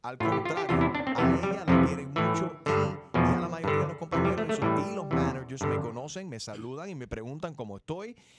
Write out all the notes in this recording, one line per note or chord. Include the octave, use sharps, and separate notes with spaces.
A2 E3 F4
G4
F4
G4
E2 C3 E3 F4
E4
D4
C4
F2 C3 E3 B3
G3
F2 C3 E3 F3
A2 E3
G2 D3
E2 B2 F3
G2 D3
F2 C3 E3
G3
A3
A3
A2 E3 G3
E2 C3 E3
G2 D3